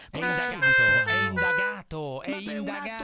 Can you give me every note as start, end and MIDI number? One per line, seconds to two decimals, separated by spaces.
0.22 0.49 59
0.62 1.00 72
1.07 1.26 69
1.37 1.72 71